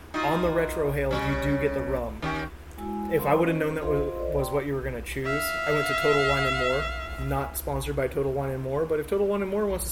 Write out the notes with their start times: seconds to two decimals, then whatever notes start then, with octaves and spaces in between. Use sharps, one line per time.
0.14 D#4 F4 F#4
1.11 C#3 G3 C#4
2.22 D#3 C#4 G4
2.78 G#3 E4 F#4 G#5 E6
3.16 F#3 D4 C5 F5 B5 C6
3.42 C#4 C5 D#5
3.81 F4 G#4 C5 D#5 F5 C6
4.18 A4 C5 D5 D#5
4.38 D5 G5 A#5 C6
5.25 E5 F5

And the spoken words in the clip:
On the retrohale, you do get the rum. If I would have known that was, was what you were going to choose, I went to Total Wine and More. Not sponsored by Total Wine and More, but if Total Wine and More wants to